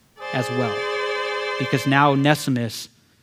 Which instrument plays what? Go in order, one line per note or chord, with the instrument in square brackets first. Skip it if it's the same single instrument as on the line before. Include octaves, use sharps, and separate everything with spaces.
[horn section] G#4 [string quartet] C5 D5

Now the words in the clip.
as well. Because now Onesimus